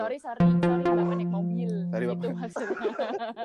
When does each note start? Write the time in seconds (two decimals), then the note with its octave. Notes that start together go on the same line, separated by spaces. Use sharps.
0.40 F3
0.63 F3
0.85 F3